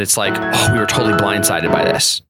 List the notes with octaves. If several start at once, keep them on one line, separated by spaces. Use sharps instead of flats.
A2 F#3 A3 F#6
G#6
F#6
E6
A2 E3 G#3 D#6
F#6
E6
F#6
F#6
E2 C#3 F#3 A3